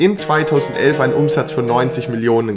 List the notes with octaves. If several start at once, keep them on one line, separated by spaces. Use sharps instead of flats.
D#3 F#4
G#4
F#3 A#4
F#4
D#3 F#4
D#3
E3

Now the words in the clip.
in 2011 einen Umsatz von 90 Millionen